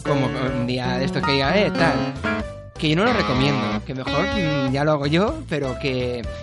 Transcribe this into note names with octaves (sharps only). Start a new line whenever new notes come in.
D3 C#5
F#3
A#5 D#6 F6 A#6
F#3
C#3 C4
G#2 A3 E5 F6 G#6 D7
G#2
C#4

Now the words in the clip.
Como un día de estos que diga, eh, tal. Que yo no lo recomiendo. Que mejor mm, ya lo hago yo, pero que